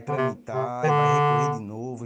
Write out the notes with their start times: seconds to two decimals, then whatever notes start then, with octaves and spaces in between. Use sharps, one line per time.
0.08 D3
0.17 C3
0.53 C3
0.83 D#3
0.89 D3